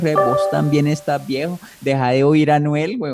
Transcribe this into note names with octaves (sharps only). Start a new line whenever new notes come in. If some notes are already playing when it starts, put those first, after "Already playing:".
G4 D5